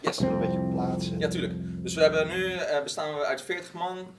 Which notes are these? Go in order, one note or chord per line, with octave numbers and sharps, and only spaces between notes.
C2 F2 C4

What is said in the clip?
kunnen we een beetje plaatsen. Ja, tuurlijk. Dus we hebben nu eh, bestaan we uit 40 man